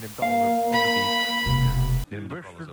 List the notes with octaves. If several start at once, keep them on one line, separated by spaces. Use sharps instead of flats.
A#3 F5
B5
E1 C3